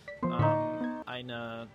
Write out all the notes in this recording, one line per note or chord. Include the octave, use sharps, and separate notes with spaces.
D5 B6
F3 B3 C5
A2 D3 D#4 D5 C#6 B6
B3 G#6